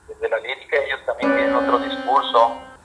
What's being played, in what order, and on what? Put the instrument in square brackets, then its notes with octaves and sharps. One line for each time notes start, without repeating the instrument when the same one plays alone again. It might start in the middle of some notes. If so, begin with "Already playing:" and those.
[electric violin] C4 [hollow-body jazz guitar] C#4 [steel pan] B4 D5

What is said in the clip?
de, la lírica, ellos también tienen otro discurso,